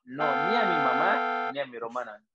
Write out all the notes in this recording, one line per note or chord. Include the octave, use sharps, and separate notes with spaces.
B3 A4 F5 G5